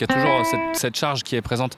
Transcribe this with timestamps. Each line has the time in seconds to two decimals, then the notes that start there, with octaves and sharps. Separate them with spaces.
0.10 C4
0.26 E4